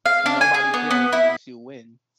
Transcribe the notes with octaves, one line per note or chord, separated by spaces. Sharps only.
F5
D4
G#5
G#4
B3
B3
E4